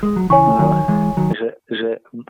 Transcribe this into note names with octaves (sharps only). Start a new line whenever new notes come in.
G#3
F#3
C#3 E3 C#5 G#5 C#6
D#3 F#3
E3 G#3
D#3 F#3